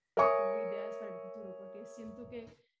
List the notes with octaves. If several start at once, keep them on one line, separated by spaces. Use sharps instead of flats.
A#4 C#5 E5 G#5 C#6 D#6